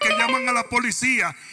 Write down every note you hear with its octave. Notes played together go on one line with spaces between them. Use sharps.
D5
D#5
A#5
C5